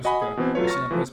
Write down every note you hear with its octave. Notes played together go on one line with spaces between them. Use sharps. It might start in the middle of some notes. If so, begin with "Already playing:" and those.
F#4 D#5 F#5 G#5 B5
G#4
B2 E3 C4
F#3 A3 F4 B4 C#5
C#6 F6 A6 A#6
E3 F3 A3